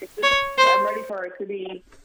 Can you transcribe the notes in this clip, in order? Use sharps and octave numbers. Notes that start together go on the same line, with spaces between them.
C#5
C5